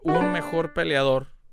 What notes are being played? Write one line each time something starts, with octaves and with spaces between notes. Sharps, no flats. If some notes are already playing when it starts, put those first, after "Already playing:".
F#4
B4
D4